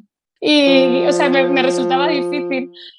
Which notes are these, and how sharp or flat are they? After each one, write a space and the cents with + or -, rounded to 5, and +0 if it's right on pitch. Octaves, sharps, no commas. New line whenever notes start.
F3 +5